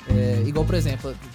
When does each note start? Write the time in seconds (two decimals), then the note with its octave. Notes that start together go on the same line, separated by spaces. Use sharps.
0.10 G#2
0.56 A1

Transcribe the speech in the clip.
É, igual, por exemplo,